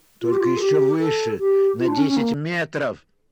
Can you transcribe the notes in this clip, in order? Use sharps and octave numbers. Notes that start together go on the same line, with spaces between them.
F4
G4
F4
A4
G4
A4
G4
F4
D4
C#4
C#4
A#3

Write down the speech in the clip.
только еще выше, на 10 метров.